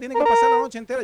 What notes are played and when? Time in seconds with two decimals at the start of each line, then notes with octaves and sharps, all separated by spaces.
0.14 A#4
0.20 D4
0.25 A#4